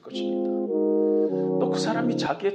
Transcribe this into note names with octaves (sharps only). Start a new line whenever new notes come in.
G#3 C4 F4
G#3 D#4 F#4 A#4
D#3 F#3 C#4 F#4 A#4
C#3 F3 A#3 D#4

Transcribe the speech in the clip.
것입니다. 또그 사람이 자기의